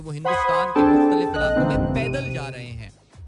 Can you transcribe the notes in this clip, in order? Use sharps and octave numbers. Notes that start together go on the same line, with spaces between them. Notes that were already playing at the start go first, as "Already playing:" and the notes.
C5 F#5 B5 C6 D#6 G#6
C4 D4 G#4 A4 G5 A5
A#1 D#5 F#6
D3 E3 A#3 C4 D#4
G#1 F2 B2
C3 D#7